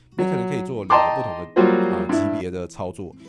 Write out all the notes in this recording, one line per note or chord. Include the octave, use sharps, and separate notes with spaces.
F#3
D#5 G5 A5 A#5 C6 D6
F#3 G3 A#3 F4 F#4 C5
G2 E4